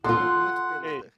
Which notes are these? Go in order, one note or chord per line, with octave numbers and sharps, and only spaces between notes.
F4 A4 F#5 C6